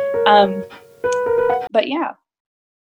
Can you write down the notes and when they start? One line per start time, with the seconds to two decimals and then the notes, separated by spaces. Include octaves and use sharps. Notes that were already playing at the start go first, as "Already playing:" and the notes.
Already playing: C#5
0.14 A#4
1.04 B4
1.26 A#4
1.38 B4
1.50 F#5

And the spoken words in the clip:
um, but yeah.